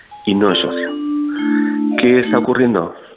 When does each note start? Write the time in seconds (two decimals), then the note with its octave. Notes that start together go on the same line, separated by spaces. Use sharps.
0.11 G#5
0.49 C4 F4 A4 D5
0.87 D4 D6
1.36 A3 D4 E4
1.91 F#4 D5 D#5 F5
2.23 A3 D#4